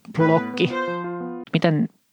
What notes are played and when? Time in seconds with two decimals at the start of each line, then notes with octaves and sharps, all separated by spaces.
0.19 A2 B4
0.36 B3
0.54 B3
0.70 F4 C5
0.87 F3
1.04 F4
1.20 B3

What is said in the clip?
blokki. Miten